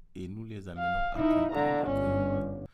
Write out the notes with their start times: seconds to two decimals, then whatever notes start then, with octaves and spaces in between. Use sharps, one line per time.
0.78 F5
1.17 D#4 E4
1.53 D3 A#5
1.86 G1 C#4